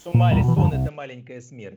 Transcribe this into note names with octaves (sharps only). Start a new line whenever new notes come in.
A#2
B1 E2 A#2 G3
B2 E3
G1 F2 G#2 D3
C2